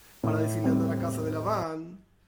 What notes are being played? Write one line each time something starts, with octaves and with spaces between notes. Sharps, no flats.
A2
G3 C4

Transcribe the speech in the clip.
para decirle anda a la casa de Labán,